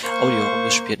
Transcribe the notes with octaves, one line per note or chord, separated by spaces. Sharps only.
A#3 C5 C#6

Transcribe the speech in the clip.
Audio rumgespielt.